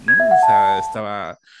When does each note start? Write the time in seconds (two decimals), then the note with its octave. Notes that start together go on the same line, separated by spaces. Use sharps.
0.08 G#6
0.20 E5
0.31 F#5
0.43 A5